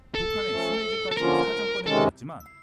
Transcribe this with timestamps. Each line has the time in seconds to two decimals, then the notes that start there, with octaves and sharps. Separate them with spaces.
0.15 A4
0.49 F3 A3 C#4
1.11 A4
1.17 D3 F3 A#3 C#4 F4 A#4
1.86 C3 D#3 G#3 C#4 A4